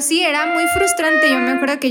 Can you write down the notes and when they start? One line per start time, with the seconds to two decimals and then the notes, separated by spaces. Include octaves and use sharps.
0.40 F5
1.01 D#5
1.31 F4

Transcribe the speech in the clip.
sí, era muy frustrante. Yo me acuerdo que